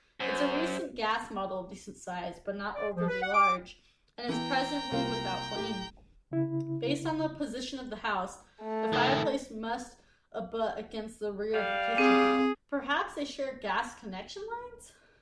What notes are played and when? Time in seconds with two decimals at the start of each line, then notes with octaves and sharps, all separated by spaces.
0.20 F#2 C5
2.75 D5
2.95 F3
3.08 B4
3.22 F#5
3.34 D6
4.28 E3 B3 G5 A#5
4.91 C2 A#3 F4
5.56 A2 G4
6.31 C#3 E4
8.62 A3
8.93 D#3 E4
11.53 G3 F5
11.98 C4 G#4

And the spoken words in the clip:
It's a recent gas model of decent size, but not overly large, and is presently without flame. Based on the position of the house, the fireplace must abut against the rear of the kitchen. Perhaps they share gas connection lines?